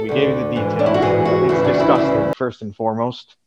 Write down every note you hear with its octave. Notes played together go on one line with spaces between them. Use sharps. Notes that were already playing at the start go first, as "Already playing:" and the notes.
Already playing: A4
D2 D3
G#2 E3
D4
E4
F#4
G#2 E3 G#4
F#4
D2 C#3 E3 E4
D4
F#4
E4
D2 C#3 E3 E4